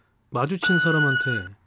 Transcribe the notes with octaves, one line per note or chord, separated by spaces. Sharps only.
F#6